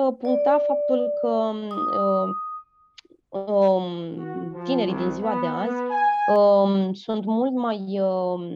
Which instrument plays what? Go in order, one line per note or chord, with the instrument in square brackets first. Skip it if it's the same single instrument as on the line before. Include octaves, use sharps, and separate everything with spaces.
[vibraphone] D5
D#6
[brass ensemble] F#4
F3
C2
B3
B3
G#5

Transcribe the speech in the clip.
puncta faptul că um, tinerii din ziua de azi um, sunt mult mai